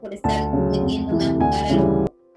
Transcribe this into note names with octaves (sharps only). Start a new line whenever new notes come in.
D2 A5
C#3 F#3
F2
C3 E3
D2 G#5
C#3 E3 G3